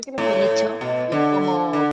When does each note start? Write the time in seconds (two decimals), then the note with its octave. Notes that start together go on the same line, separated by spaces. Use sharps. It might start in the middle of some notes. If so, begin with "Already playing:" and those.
0.18 A2
0.81 B2
1.12 D3
1.73 D3